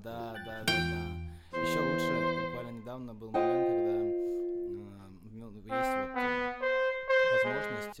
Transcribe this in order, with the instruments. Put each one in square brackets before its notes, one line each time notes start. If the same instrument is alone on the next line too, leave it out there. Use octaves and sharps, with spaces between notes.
[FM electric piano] F4
G5 F#6 A6
[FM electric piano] E2 F4 [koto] G5
[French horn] E2 [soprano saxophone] C5
[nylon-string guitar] F4 C5 D#5 F#5 G5
[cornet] C4
B3
C5
C5
G#3